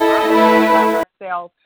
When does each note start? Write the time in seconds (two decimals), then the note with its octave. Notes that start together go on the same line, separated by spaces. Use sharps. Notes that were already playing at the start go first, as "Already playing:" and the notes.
Already playing: E4 A4 D#5
0.27 A3 E4 B4